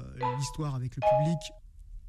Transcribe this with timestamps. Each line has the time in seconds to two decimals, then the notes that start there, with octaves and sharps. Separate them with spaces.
0.21 B4 A5 B5
1.02 D#5 G#5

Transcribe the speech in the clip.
l'histoire avec le public.